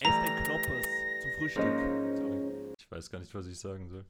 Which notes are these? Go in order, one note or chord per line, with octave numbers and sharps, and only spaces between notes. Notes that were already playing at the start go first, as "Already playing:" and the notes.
E3 G3 A3 A#5 A#6
G#2 F3 A#3 C#4 D#5